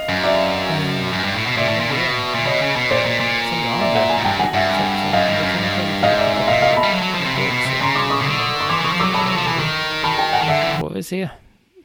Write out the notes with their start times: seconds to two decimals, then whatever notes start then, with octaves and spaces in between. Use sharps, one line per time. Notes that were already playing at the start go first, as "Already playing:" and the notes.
Already playing: D#5 F5
0.09 F#2
0.24 D5 E5
1.13 F#2
1.24 G2
1.35 A2
1.46 B2
1.57 A#2 D5 E5
1.68 A2
1.80 A#2
1.91 B2
2.35 A#2
2.46 B2 C#5 D#5
2.61 C#3
2.76 B2
2.91 A#2 C5 D5
3.06 A#2
3.20 A#2
3.80 D5 E5
3.95 E5 F#5
4.09 G#5 A#5
4.17 G#2
4.24 G2 G5 A5
4.39 F#5 G#5
4.54 G2 E5 F#5
5.13 F#2 D#5 F5
5.29 G2
5.43 F#2
5.58 G2
6.03 G#2 D#5 F5
6.18 D5 E5
6.33 D5 E5
6.47 A#2 D#5 F5
6.62 D#5 F5
6.77 A5 B5
6.83 G3
6.91 F#3
7.02 F#3
7.15 F3
7.20 C#3
7.25 C3
7.36 C3
7.51 B2
7.66 C3
7.81 C#3 A#5 C6
7.96 C6 D6
8.10 C#6 D#6
8.21 C#3
8.25 D3
8.61 C#6
8.70 E3 C6 D6
8.81 E3 C#6 D#6
8.92 F3
9.00 D6 E6
9.03 F#3
9.14 F#3 A5 B5
9.26 F#3
9.37 F3
9.48 E3
9.59 D#3
10.04 D#3 A5 B5
10.18 G5 A5
10.33 F#5 G#5
10.42 D#3
10.48 D3 E5 F#5
10.61 E3